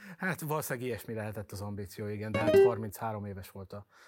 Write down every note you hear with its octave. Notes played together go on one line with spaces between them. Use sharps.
C#5
D#4
D#5
G4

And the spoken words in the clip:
Hát valószínűleg ilyesmi lehetett az ambíció, igen, de hát 33 éves volt a